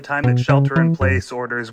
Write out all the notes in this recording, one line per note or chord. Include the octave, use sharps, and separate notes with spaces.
B2
C#3
E3
F#2